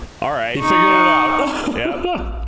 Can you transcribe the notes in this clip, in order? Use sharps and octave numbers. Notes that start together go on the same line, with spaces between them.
D#4 C#6